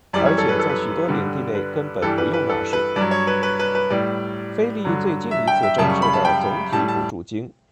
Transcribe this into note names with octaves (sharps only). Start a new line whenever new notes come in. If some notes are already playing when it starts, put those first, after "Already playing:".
F#2 E3 G3 D5
C#5
A4
B4
A4
B4
G2 D3 G3
B4
G2 E3 G3 A4
B4
B4
A4
B4
G2 D5
F#3
C#5
B4
B4
B4
B4
A2 G3 D5
G2 D3 F#3
E5
G5
E5
F#2 C#3 G3 A5
C#6
B5
A5
G5
A2 G3 A5
A5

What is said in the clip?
而且在许多领地内根本不用纳税。菲利最近一次征收的总体补助金，